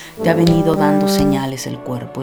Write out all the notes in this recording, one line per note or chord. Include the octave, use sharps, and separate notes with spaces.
G2 F3 A3
G3
G3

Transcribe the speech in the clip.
te ha venido dando señales el cuerpo.